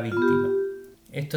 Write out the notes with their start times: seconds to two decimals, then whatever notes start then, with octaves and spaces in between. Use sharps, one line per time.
0.12 F4
0.17 B3
0.22 G4